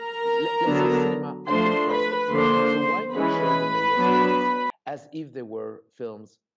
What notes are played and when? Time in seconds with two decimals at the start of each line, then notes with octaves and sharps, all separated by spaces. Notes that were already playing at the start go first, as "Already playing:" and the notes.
Already playing: A#4 A#5
0.66 D3 F#3 B3 D4
1.49 F3 A3 D4 C5 C6
1.90 B4 B5
2.32 D3 F3 A#3 D4 C5 C6
3.14 E3 G#3 C#4 B4 B5
3.97 F#3 B3 D4